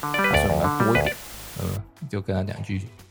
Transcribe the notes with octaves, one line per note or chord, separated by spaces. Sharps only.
D3
G3 D5
B4
D2 D5
D2
D3
G3
D2 B4
D5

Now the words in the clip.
那所以我们要多一点，呃，就跟他讲一句，